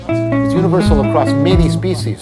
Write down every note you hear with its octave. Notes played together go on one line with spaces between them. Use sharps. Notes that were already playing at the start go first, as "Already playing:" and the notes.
E4
C#4
E3
G#3
E4
C#4
E3